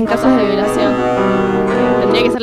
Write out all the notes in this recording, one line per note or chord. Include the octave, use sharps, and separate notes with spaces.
C3 D#4
C4
G#4
B2 D#4
C4
F#4
G3
D#3
A#3
C3
B2 B3
G#3
E4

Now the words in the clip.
en casos casos de de violación. Que tendría que ser